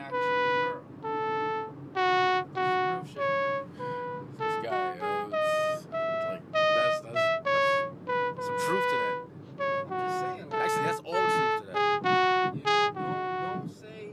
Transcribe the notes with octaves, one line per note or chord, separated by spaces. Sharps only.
B4
A4
F#4
F#4
C#5
B4
A4
F#4
G#4
D#5
E5
D#5
E5
C#5
B4
B4
C#5
F#4
A4
A4
G#4
F#4
G#4
F#4